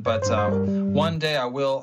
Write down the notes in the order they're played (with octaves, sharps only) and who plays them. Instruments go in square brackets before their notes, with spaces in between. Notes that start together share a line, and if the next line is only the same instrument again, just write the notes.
[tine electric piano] G2 C#5
G2 C5
C5
G3 A#4
G3
G2